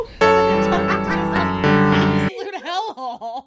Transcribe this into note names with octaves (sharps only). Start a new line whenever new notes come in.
F#2 A4 C#5
E3 G3
F#2
E3 G3
F#2
D3 G3
F#2